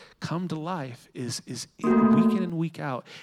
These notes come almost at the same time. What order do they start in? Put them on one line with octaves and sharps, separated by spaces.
A#3 F#4 A3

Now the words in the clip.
come to life is, is week in and week out,